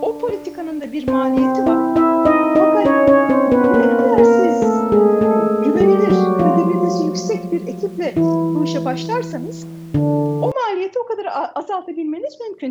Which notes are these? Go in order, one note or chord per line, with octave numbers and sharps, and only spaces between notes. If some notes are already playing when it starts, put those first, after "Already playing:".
Already playing: D4
C4 C5
C4 C5
E4 E5
E4 E5
D#4 D#5
D#4 D#5
C#4 C#5
C#4 C#5
C4 C5
B3 B4
B4
A#3 A#4
A#3 A#4
A3 A4
G#3 G#4
A3 A4
G3 G4
F#3 F#4
F3 F4
E3 E4
D3 D4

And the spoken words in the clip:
o politikanın da bir maliyeti var. Fakat ne kadar siz e, güvenilir, kredibilitesi yüksek bir ekiple bu işe başlarsanız o maliyeti o kadar azaltabilmeniz mümkün.